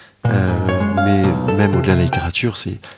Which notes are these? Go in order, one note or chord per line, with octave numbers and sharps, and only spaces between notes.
A#2
G#2
C#5
G#3
F5
B1
A4
C3
C3
G5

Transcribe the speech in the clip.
Euh, mais même au-delà de la littérature, c'est